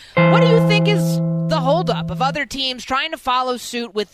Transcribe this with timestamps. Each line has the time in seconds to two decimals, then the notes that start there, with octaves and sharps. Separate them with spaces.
0.17 E3 C5